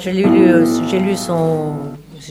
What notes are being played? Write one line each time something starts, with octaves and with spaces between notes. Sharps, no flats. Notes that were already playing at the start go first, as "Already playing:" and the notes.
B1 A2